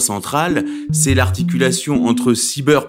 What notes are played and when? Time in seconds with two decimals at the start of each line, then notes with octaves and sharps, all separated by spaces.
0.50 D4
0.89 D#3
1.09 F#2
1.39 F3
1.95 B3